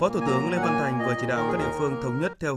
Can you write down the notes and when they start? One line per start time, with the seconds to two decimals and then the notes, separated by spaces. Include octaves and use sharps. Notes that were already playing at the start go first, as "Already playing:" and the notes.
Already playing: A#2
0.08 A#3
0.21 G#5
0.26 F#3 A#5
0.44 A#2
0.56 F#5
0.62 A#3 G#5
0.81 A#2
0.99 A#2 D#5
1.17 A#2
1.36 D#3 A#4
1.48 G#4
1.54 D#2
1.60 A#4
1.72 D#3
1.90 A#3